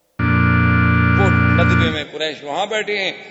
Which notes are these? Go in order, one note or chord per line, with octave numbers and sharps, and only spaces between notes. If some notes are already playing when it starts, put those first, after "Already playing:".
F2 A#2 D4